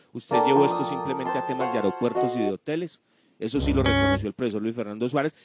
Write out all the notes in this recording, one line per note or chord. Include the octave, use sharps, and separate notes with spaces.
A#3 D4 A4 G5
F3 G5
D#6
C5 G5 A5 C6
C5 C#5 F5 F#5
F#4 D#5 F#5
C#2 G2
C#4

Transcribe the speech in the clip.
Usted llevó esto simplemente a temas de aeropuertos y de hoteles. Eso sí lo reconoció el profesor Luis Fernando Suárez.